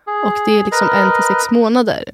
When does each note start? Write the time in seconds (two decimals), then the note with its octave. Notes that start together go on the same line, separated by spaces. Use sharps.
0.07 G#4
0.72 A#4 B4 D#5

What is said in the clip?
och det är liksom en till sex månader.